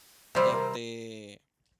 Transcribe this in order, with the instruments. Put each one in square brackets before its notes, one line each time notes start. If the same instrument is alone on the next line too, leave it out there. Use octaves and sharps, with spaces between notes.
[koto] C3 G3 C4 [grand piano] C5
[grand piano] A#4